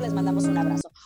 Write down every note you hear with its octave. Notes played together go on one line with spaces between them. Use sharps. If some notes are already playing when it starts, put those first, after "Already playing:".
Already playing: G#2 E3 G#3 C#4
D#4